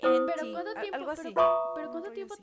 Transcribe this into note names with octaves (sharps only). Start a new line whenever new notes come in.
E4 C5 D#6
F4 B4 E5 A#5 C#6 D#6